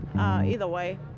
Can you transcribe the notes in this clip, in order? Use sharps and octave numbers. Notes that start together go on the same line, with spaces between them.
G2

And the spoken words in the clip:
Uh, either way,